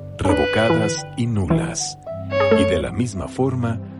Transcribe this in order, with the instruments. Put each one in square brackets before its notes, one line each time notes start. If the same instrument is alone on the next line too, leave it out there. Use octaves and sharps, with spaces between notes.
[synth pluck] C#4
[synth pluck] D4 [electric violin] B4
[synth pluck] E3 E4
E3 E4
[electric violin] C#5
[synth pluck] G#4
A3 A4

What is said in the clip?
revocadas y nulas, y de la misma forma,